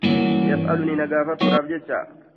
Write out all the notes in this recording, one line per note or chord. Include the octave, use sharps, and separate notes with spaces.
G2 E3 A#3 C#4 F#4
F#3 B3 F#4 C#5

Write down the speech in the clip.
يسألني نقافته رابجتشا